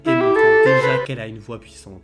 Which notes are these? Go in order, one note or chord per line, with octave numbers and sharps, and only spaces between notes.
E4
G4
A4
C5
B4